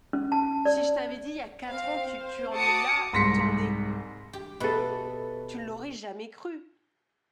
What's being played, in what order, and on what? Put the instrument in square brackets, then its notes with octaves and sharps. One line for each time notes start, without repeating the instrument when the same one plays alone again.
[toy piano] C#4
A5
D5
[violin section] C4 F5
C5
F#4 A5 D6 D#6 C#7
[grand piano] C2 G#2 C6 A#6 B6 C#7
[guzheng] G4
[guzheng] B2 E5 [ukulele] A4 B4